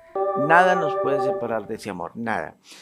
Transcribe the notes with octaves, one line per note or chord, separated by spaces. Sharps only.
G4 D5